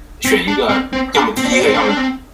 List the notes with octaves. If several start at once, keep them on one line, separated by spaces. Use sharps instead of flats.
C4
D4
C4
C4
D4
C4
D4
C4
D4
C4
D4
C4
D4
C4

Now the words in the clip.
选一个，要么第一个，要么